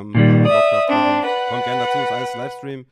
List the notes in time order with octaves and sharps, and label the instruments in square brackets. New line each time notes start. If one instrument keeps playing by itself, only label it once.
[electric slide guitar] A#2 D#3 G3
[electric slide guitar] D5 [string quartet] E5 D#6
[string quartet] C4 D4
B4 F#5